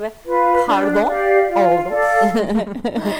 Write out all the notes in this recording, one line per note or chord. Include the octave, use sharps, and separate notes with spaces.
F4 B4
D4
G4 D5 F5
F4
A4 D5 F5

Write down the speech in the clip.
ve pardon oldum.